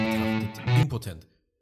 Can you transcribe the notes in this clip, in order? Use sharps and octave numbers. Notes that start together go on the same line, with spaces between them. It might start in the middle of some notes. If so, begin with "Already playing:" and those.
Already playing: A2
B2